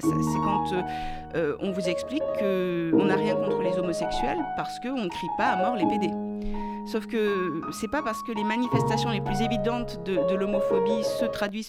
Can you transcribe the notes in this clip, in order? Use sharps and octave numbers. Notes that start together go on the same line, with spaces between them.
D#2 D#3 A#3 C#6
A#5
C#6
A#5
G#5
F#5
D#5
C#5
D#5
C#5
D#5
C#5
G#2 D#3 G#3 A#4
A#4
C#5
A#4
C#5
D#5
F#5
F#5
G#5
F#5
A#5
G#5
G#5
F#5
C#5
D#5
G#2 G#3 G#5
A#5
C#6
D#6
C#6
A#5
C#6
C#2 C#3 A#3 A#5
G#5
F#5
D#5
C#5
D#5
C#5
A#4
C#5
C#5
D#5
C#5
D#5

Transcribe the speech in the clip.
c'est quand on vous explique qu'on n'a rien contre les homosexuels parce qu'on ne crie pas à mort les PD. Sauf que c'est pas parce que les manifestations les plus évidentes de, l'homophobie se traduisent